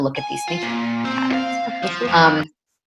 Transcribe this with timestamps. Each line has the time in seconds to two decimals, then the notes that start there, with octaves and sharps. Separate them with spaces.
0.17 G#5
0.48 F4
0.63 A#2
1.05 C4
1.34 F5
1.83 F3
2.07 F2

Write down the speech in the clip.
look at these thinking patterns. Yeah, um,